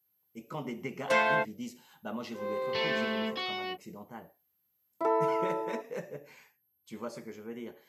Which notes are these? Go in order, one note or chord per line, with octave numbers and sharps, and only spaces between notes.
A3 F4 C5 F#5
G4 C5
A3
F#4
E4 A4